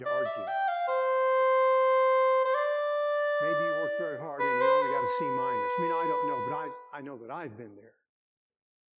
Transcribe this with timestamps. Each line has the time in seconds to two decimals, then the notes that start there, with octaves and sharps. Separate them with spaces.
0.05 D5
0.26 E5
0.48 G5
0.68 F5
0.88 C5
2.45 C5
2.54 D5
4.40 B4
4.61 C5
4.81 B4